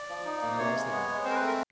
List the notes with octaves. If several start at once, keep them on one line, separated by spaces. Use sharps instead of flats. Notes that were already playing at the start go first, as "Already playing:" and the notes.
Already playing: D5
F3
D#4
A#3
C3 C#5
G#3
B3
G#3
C4 C5
A#4
B4
A3
A#4